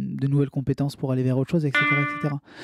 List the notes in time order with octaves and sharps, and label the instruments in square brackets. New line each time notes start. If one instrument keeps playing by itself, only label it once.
[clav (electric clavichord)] D4